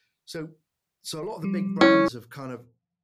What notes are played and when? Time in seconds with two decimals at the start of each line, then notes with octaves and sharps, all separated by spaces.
1.43 F3 G3
1.81 C#4 E4